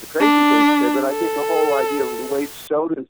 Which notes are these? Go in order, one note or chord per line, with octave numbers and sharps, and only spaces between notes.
D4
A4